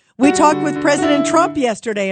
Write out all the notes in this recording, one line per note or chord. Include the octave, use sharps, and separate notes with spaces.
G3 F#4
D3
D3
F#4
D3 E4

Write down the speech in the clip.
We talked with President Trump yesterday,